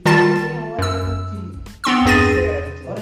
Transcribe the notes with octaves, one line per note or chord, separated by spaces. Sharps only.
D#3 G3 F4 A5 A6
F#2 E6
B3 C4 C6 E6
E2 G2 G#4 A6 A#6 D#7